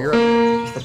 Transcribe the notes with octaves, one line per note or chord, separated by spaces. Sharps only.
A#3